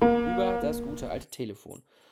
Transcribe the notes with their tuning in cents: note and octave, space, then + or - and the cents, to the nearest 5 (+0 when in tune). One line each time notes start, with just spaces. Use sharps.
A#3 +25
A#3 +20